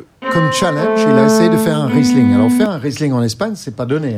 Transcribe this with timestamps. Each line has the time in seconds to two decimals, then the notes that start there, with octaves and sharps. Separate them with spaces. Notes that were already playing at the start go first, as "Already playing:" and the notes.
0.22 C4
0.76 A3
1.87 B3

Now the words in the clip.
comme challenge, il a essayé de faire un Riesling. Alors faire un Riesling en Espagne, c'est pas donné.